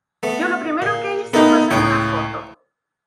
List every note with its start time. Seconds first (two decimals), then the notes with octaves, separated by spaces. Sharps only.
0.23 A3 B3
0.82 A#2
1.33 A3 B3 D#4 A4 A#4
1.71 C#2 A2 C#5 G5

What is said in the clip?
yo lo primero que hice fue hacerme una foto